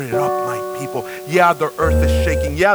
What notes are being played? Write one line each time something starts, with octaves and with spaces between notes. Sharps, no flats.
F#4 D5
D#2 C5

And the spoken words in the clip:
it up, my people. Yeah, the earth is shaking. Yeah,